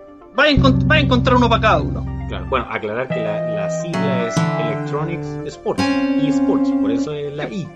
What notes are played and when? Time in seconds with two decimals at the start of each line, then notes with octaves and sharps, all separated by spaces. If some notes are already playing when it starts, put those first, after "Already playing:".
0.57 C2 F2 C3 F#3
3.10 E3 D#5 E5
3.93 A#2 C#3 F#3 G#4 E5
4.20 D4
4.37 D3 E3
5.78 C4 C#4 G#5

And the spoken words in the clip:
vais a, encontrar uno para cada uno. claro. Bueno, aclarar que la, la sigla es Electronics Sports, eSports, por eso es la I.